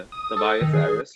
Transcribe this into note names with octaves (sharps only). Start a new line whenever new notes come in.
D#6
A4
D#3
G#4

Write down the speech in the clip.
Tobias Harris.